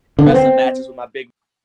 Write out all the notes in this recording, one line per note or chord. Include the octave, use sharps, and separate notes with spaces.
D3
B3
C4